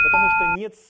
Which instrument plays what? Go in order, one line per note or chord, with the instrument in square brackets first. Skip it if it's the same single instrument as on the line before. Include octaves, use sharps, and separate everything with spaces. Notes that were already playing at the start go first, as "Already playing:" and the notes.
Already playing: [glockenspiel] F6 D#7
A5